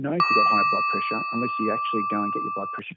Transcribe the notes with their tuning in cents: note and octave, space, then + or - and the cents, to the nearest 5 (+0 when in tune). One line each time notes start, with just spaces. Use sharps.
D6 -5